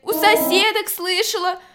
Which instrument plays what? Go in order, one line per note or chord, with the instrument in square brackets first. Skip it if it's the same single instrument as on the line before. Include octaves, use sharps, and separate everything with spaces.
[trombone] D#4 [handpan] E4
[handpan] E4
C#4
C4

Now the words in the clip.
У соседок слышала.